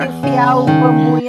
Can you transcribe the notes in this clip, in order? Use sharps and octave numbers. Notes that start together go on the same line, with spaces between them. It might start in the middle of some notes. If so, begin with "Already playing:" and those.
Already playing: E2
C#3
D#3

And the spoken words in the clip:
né? enfiar o bambu em